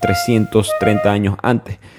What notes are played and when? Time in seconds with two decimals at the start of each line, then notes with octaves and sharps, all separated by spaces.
0.01 F5
0.68 D#5
0.80 F5
0.94 D#5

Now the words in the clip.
330 años antes